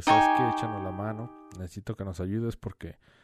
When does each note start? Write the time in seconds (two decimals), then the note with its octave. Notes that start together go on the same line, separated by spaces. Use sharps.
0.07 D#4 G4 G#5 C#6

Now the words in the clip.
¿sabes qué? Échanos la mano, necesito que nos ayudes porque